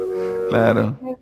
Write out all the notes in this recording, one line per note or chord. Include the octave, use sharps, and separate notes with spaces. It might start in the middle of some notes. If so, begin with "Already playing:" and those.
Already playing: F#4 A#4
A#2 F#3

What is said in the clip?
Claro.